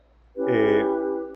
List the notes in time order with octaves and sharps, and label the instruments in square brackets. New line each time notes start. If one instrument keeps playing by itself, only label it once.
[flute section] C#4 E4 G4 B4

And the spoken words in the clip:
eh,